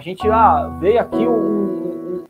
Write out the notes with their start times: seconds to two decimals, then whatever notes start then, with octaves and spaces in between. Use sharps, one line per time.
0.20 E2 F#5 C#6
1.12 E3 A#3 B3 E4 F#4 C#5